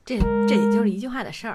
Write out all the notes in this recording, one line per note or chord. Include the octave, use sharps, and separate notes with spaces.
G#3 A#4